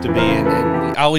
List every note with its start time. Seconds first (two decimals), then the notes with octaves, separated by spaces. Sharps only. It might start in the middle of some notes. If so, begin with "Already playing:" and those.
Already playing: F2
0.08 E3
0.17 A#4 C5
0.27 C#3
0.45 E3 A4 B4
0.65 E3
0.74 G4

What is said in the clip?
to be, and and I'll